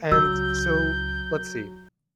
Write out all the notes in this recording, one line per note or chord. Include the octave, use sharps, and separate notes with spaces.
C#2 F#3 E6 G6